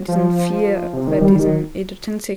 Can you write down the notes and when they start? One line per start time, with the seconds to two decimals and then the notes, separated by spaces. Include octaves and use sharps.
0.08 F3
0.93 C3
1.07 D#3
1.21 G3
1.36 D#3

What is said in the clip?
diesen vier, bei diesem Edo Tensei